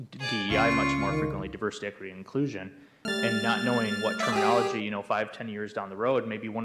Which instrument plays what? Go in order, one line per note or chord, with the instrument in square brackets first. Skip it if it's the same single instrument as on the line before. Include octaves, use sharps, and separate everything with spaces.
[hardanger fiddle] G#4 D5
[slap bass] C#2 F3 [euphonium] C#4 [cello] F4 [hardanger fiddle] C#6
[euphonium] D#3
[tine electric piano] G3 A3 [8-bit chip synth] F6 A6
[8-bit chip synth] D5 E5
G4 G#4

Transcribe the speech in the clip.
DEI much more frequently, diversity, equity, and inclusion, and not knowing what terminology, you know, five, ten years down the road, maybe one